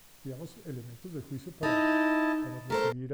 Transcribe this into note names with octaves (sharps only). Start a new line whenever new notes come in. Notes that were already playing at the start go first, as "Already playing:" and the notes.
D#4 E4 D#5 A5
A3 A4 A#4 C5